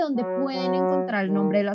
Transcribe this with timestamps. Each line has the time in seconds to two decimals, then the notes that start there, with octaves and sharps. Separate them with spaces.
0.15 F#3
0.52 F#3
1.25 D#3